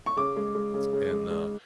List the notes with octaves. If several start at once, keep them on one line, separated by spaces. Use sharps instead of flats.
C#6
C#3 D6
G#3
G#3
C#3
C#3
G#3
G#3